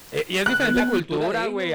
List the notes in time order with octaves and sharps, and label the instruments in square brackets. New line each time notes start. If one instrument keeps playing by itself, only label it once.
[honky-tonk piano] F#6
[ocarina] B3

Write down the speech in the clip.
Eh, y es diferente la cultura güey.